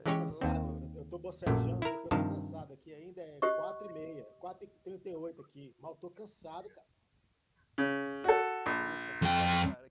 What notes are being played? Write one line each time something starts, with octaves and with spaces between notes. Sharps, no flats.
E3 G#3 C#4 G4 C#5
D#2 C4
A#1 F#2 A#2 A3
E4 A#4
G2 C3 D#3 F3 A5
G4 C5 D#5 C#6
C#3
F#4 A4
A#1
F2 G5